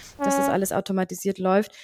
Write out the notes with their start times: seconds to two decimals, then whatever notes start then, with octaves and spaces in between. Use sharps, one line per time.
0.21 C#4